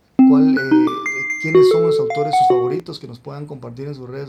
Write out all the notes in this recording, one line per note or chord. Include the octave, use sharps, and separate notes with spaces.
C4
F#6
D#4
D6
C7
C7
F#4
A4
F5
F#5
F#4